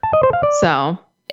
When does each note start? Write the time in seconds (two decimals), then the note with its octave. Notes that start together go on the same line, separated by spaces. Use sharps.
0.03 A5
0.13 D#5
0.23 C5
0.33 F5
0.43 D5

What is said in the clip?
So,